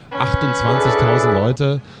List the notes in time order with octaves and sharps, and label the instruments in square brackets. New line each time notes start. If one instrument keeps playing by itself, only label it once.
[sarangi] C#4 [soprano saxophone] B4
[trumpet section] D4 E4 A4 [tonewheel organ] G#4